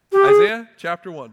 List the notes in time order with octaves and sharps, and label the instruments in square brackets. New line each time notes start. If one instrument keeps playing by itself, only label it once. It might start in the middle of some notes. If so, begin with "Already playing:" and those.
[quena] G4
G#4